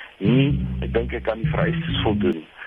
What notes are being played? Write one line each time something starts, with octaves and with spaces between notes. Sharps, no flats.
C#3 E3 F3
C2 C3 F#3
D1 A#1 B2 D#3
E3
F1 A#1 C#4
G2 G#3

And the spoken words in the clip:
nie, dink ek kan die vereistes voldoen